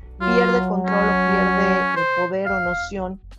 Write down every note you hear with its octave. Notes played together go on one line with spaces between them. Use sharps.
F#3 F4
C#4
C5
F5